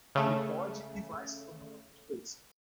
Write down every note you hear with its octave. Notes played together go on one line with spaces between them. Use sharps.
C#3 A3